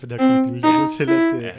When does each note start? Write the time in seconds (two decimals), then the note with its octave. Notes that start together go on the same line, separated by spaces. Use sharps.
0.19 C4
0.63 D#4
1.08 E4